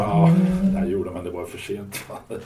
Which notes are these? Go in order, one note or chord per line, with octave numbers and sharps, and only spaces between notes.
E3
F#3
G3